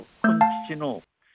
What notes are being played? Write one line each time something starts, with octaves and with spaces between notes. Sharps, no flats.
A3 E6 G6
F5 A5